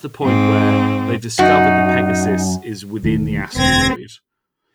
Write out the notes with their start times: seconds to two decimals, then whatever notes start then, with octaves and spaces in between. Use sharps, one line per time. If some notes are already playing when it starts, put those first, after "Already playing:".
0.22 G#2 C4
1.39 F#2 D#4 F#4
3.03 E1 D#3 A3
3.56 E1 D2 C4 G#6 A#6